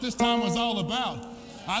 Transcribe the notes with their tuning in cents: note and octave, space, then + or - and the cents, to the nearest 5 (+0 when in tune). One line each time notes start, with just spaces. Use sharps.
A#3 +20